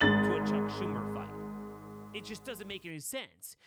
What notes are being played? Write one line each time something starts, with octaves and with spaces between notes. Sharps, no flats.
G#1 G#2 A6 F#7